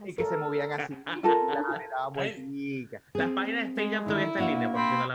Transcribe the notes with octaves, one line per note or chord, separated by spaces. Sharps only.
A4 A#4
F4 A4 A#4
C4 G#4
G#3
D3 D#3 E4
A#3 D4 F#4 E5
C4 B5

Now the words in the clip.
Y así. que se movían así, y vuelticas. Las páginas de Space Jam todavía están en línea, por si no la